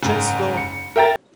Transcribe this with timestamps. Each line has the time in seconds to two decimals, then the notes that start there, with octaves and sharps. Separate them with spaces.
0.03 F#1 G#2
0.57 C#7
0.96 A#4 E5 G5 A#5 A6